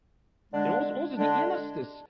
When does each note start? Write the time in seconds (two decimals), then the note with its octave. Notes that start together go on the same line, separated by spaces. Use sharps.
0.52 D3 G#3 D4
1.17 D3 G#3 D4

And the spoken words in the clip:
En ons ons is die enigstes